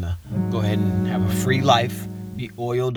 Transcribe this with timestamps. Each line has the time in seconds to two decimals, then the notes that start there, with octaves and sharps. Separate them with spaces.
0.28 G#2 F#3